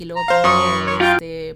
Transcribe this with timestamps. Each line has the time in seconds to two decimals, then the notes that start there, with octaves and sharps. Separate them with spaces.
0.16 A#5
0.28 C5 F5
0.44 F#2 C#6 D#6
0.87 C#5
1.01 F4 G5